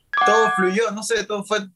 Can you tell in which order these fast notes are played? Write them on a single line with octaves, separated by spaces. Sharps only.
G#6 D6 F#5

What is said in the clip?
todo fluyó, no sé, todo fue